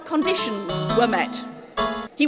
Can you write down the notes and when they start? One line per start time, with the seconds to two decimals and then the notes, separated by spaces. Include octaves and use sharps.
0.22 E4 F#4
0.38 A4 C6
0.69 D#3 F#3 F#5
0.89 A3 B3 A4 G5 D#6
1.77 A3 A#3 G#4 B4 C#5 F5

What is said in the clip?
conditions were met. He